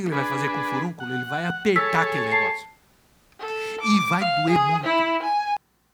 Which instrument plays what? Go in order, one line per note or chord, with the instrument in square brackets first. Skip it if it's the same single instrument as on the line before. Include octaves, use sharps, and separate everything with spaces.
[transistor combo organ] D4 G#4 B4
F#5
[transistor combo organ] G#4 A4 C#5 [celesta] E6 B6
[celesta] A5 C7
[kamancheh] A4
D6
F5
G#4
E4
G#5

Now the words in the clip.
ele vai fazer com o furúnculo? Ele vai apertar aquele negócio. E vai doer muito.